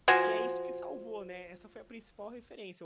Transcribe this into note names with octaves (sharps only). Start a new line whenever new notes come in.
F3 F#4 G#5